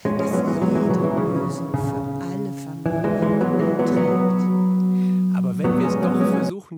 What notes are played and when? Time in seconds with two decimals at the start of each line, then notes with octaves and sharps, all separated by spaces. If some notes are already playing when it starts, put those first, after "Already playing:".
0.05 G#3 C#4
0.20 G#3 C#4
0.33 F#3 B3
0.48 E3 G#3
0.62 F#3 B3
0.75 E3 G#3
0.89 C#3 F#3
1.04 E3
1.17 C#3
1.36 C#3
1.74 C#3
2.86 E3
3.04 E3 G#3
3.22 E3 G#3
3.41 F#3 B3
3.59 E3 G#3
3.79 F#3 B3
3.97 F#3 B3
5.64 F#3 B3
5.83 G#3 C#4
6.02 F#3 B3
6.20 G#3 C#4
6.33 C#4